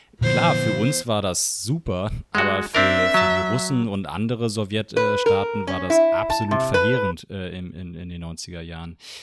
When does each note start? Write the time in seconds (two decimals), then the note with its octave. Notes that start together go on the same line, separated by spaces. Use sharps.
0.21 A#2 D3 E3 F3 B3 C5
2.35 G#3 F#4
2.75 C4 D4 A#4 E5
3.14 F#3 A5
4.97 B4
5.26 A#4
5.67 C#4
5.90 E4
6.30 A5
6.51 C3
6.74 B4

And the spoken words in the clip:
Klar, für uns war das super, aber für, für die Russen und andere Sowjetstaaten war das absolut verheerend äh, in, in, in, den 90er Jahren.